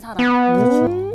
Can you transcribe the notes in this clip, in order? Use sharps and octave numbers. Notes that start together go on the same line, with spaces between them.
B3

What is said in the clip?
사랑, 그렇죠.